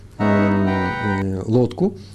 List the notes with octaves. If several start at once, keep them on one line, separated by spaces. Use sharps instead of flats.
B3 C#4 D#4 E5 F#5 A#5
B4 F#5 G5 A#5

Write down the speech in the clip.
э, лодку,